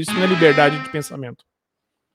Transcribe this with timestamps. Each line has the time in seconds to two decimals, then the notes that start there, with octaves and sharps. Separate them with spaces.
0.09 G#3
0.16 D4
0.24 G#4
0.31 E4
0.39 C4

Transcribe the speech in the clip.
Isso não é liberdade de pensamento.